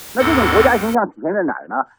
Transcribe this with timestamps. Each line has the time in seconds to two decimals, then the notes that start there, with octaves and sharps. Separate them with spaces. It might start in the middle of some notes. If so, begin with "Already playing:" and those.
0.19 D#2 G#2 C4 A4 F#5